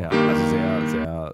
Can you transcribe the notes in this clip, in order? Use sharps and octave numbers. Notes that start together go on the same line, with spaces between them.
G2 D#3 A#3 G4
G4